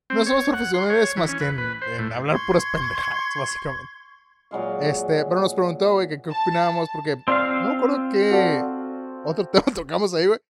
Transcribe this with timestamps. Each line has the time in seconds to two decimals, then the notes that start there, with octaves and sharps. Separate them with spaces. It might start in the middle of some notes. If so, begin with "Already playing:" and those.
0.10 C4
0.26 C#5
0.54 F#5
0.74 C6
0.90 C#5
1.17 E3
1.29 C#4
1.41 B4
1.58 B4
1.82 C5
1.99 A2
2.31 C6 C#6 G#6
4.51 A#2 F#3 G#3 F5
6.31 A5
7.28 C4 F4 D5 F5 C6 E6
8.31 F#4 A4 D5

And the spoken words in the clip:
no somos profesionales más que en, en hablar puras pendejadas, básicamente. Este, pero nos preguntó, güey, que qué opinábamos, porque no me acuerdo qué otro tema tocamos ahí, güey.